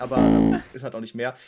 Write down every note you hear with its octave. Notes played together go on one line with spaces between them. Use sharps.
A1